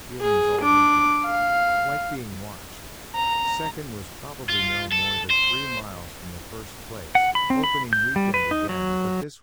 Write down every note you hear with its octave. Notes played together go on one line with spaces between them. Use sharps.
G#4
D4 D6
F5
A#5
F4
A4
C5
F#5
B5
C4
B5
G6
G3
B4
D#4
F#3